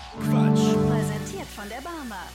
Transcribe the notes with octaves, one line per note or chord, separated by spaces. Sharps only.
G2 D3 A3